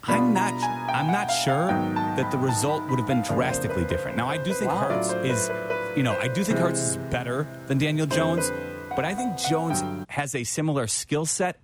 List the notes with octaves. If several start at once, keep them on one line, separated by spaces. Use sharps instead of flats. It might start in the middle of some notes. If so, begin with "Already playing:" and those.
B2 G3 B3 D4 F4 B5
A#5
G#5
G5
F#5
F5
F5
G#2 D#3 F#3 B3 D#4 G5
A5
B5
A5
B5
B5
F5
F2 C#3 F3 A#3 D4 F5
C5
B4
C5
C5
C5
B4
A2 F#3 A3 D4 F4 D5
C5
B4
B4
B4
C5
C3 E3 G#3
F2 D3 G3 C5
B4
F#5
F#5
F#5
G2 D3 F#3 G5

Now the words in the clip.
I'm not I'm not sure that the result would have been drastically different. Now, I do think Wow. Hurts is, you know, I do think Hurts is better than Daniel Jones, but I think Jones has a similar skill set.